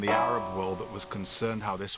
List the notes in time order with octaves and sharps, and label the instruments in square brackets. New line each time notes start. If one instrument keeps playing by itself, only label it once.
[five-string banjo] F#3 G3 E4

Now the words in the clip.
the Arab world that was concerned how this